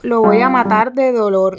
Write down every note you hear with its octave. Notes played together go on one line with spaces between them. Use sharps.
G3 F4
G3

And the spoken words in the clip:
lo voy a matar de dolor.